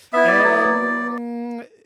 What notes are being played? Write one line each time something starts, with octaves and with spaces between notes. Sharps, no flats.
B3 E4 E5
D5
F#3 B3 E4